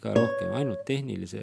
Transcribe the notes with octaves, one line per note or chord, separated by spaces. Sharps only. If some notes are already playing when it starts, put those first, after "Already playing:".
C#5